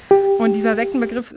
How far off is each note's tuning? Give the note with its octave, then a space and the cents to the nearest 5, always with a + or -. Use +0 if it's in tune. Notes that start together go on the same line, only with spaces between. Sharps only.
G4 +10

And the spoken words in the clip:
Und dieser Sektenbegriff